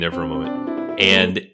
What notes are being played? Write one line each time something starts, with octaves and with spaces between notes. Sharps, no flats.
C4
C4
C4
D4
D4
E4
E4
E4
A#3
A3